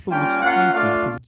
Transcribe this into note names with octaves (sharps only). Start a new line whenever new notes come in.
G3 A#3 C#4 F4 G5
A#3 C#4 F4 F#5
A3 D4 F4 F5